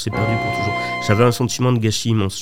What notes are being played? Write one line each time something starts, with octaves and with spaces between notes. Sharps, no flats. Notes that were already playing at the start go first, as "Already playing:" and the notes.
B1 C#4 F4 C6